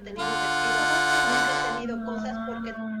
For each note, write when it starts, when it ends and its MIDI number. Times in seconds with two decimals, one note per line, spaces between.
0.19 1.80 50
0.19 1.80 65
0.19 1.80 78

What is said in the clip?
tenido un vestido, oh. nunca he tenido cosas porque